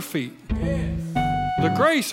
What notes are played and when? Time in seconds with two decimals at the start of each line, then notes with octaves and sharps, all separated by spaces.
0.49 G1 C#2 A3
0.62 E3
1.16 F#1 D3 B3 F#5
1.58 G#2 C#3 F#3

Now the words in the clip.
feet. The grace